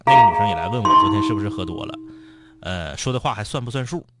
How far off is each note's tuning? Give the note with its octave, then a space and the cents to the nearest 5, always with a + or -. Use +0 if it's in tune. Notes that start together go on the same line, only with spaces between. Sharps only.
G#4 +5 F5 +0 A#5 +0
D#4 +40 G4 +0 C6 +0